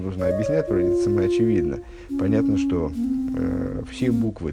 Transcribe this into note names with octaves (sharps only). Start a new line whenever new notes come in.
C#5
D#5
C#5
F4
C#4
A#3
C4
C4
A#3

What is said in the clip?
нужно объяснять, вроде это самоочевидно. Понятно, что э, все буквы